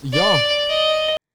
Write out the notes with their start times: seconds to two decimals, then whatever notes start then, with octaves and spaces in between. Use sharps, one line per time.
0.13 D5
0.69 D#5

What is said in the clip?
Ja.